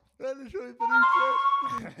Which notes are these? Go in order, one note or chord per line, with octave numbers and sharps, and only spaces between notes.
A#5
F6
C6
C#6